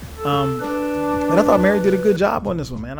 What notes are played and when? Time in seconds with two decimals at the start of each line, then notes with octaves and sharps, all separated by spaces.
0.15 A4
0.59 D4 B4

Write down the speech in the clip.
Um, but I thought Mary did a good job on this one, man.